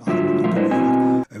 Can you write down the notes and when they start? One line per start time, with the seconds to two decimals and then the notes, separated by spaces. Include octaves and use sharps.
0.07 G2 D3 F#3 F4 E5
0.44 F3 G#3 A#4 E5 F5
0.56 D4 E4 B4 C5 D#5 F#5
0.71 B2 C4 E4 F#4 D#5 G#5